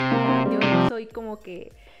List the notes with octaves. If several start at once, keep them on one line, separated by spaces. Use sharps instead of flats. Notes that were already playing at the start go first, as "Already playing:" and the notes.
Already playing: C3 C4
A#3
C4
G3
C3 G3
F3